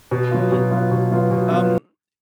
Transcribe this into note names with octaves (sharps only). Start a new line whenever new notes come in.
B2
F#3 B3 F4
B2
F#3 B3 F4
B2
F#3 B3 F4
B2
F#3 B3 F4